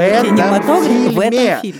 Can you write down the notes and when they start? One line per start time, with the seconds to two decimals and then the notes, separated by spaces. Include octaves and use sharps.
0.09 G#2 F#3 A3 C4 D#4
0.24 C#4 E4
0.37 C#4 E4
0.52 E4 G#4
0.66 F#4 A4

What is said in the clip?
в кинематографа фильме, в этом фильме.